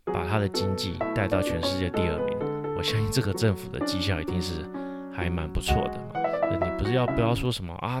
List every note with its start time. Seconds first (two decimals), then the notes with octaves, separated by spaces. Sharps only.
0.07 F#3 G#4
0.54 B2 A4
1.00 A3 E4 E5
1.31 D4 D5
1.47 B2
1.63 C#4 C#5
1.94 G#3 A4
2.17 B3 B4
2.41 D3 A4
2.64 A4
2.88 A3
3.34 F#3
3.81 C#4 D4 D5
4.28 F#3
4.74 C#4
5.21 F#3
5.68 G#3 F#4 F#5
6.15 E3 F#5
6.24 E5
6.33 D5
6.43 E4 E5
6.61 F#3 E4 E5
6.85 F#4 F#5
7.08 C#3 E4 E5